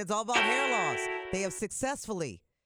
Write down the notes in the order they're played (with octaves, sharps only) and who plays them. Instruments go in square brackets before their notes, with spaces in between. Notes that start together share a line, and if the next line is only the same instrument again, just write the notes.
[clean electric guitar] E4 F#4 A4 A#4 C#5 G5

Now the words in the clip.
It's all about hair loss. They have successfully